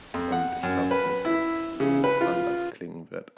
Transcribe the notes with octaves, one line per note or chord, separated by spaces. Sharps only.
F2
F#5
F#2
B4
E4
C#3
B4
F4